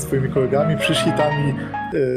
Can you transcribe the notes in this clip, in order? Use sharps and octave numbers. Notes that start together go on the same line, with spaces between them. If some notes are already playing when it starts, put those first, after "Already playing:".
Already playing: D#2 D#3 F#3 A#3
G#2 E3 G#3 D#5
E5
C#5
B2 G#3 C#4 G#4 D#5
E5
G#5
A#5
G#2 D#3 A#3 C#4 A#5
G#5